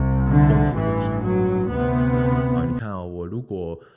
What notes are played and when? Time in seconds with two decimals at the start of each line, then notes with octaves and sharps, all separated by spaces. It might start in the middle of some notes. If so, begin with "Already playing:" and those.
Already playing: C2 C3
0.27 D3
0.74 A1 G2 E3
1.22 F#3
1.69 D2 C3 B3